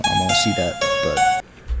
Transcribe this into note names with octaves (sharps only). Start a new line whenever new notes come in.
G#5
F5
C#5
F#5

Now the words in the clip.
I'm going to see that, but